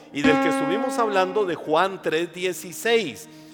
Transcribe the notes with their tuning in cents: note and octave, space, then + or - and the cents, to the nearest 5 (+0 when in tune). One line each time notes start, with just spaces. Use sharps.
C#4 -45